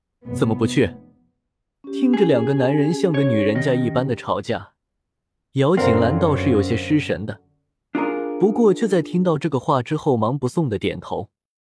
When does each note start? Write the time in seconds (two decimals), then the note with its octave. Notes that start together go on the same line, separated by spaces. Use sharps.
0.25 F1 B3
1.84 C#4 G4
2.14 G#4
3.14 C#5
3.55 D#3 D#5
5.77 F#2 D3 C4 A#4 F5 F#5
7.95 D4 F4 G#4 A#4